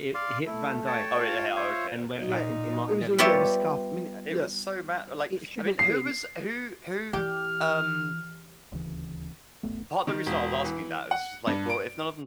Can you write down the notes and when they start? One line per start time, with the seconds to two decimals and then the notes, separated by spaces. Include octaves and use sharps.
0.14 D5 F5 C6
0.47 A3 E4
0.87 C#5 G5 A5
1.20 F4
1.56 C5 C#5 E5
2.21 A#2 D#4
3.18 G3 B3 F4 C#5 D5 E5
5.79 C7
7.13 E3 G4 F6
8.72 D#1 D2 C#3 E3
9.63 D#1 A1 A3 B3
10.07 D#3
10.26 E1
10.64 E3
11.11 F#5
11.47 G2
11.70 D7